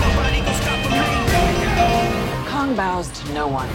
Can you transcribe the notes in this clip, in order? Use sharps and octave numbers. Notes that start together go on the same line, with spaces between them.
C2 C3 D#3 A#4
C5
C2 C3 G3 D5
D#5
D2 D3 G3 A#3 C5
A#4
A#1 A2 G3 F4
G4
D#4
A#1 A2 G3 A#3 F4
F4
D#4